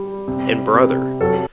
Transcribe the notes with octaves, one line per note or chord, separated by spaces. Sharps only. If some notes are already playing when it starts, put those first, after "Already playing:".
Already playing: G3
C3
C3
F#3 A4